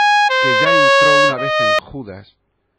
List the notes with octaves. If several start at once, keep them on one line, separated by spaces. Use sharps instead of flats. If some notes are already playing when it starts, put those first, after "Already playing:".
Already playing: G#5
C5
C#5
D#5